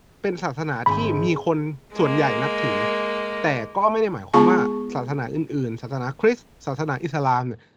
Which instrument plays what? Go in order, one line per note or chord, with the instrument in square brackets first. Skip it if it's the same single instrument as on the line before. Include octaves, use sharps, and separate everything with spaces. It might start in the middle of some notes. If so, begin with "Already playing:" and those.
[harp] G#1 C4 G#5 [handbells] B5
[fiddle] G#3 A#3
[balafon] G#3 B3 F4 G#4 A5 C#6